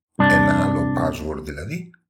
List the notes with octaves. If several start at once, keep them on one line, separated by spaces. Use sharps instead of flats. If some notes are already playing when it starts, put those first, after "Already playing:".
C2 G2 D4